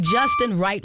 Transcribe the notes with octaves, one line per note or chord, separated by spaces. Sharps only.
D6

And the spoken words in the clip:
just and right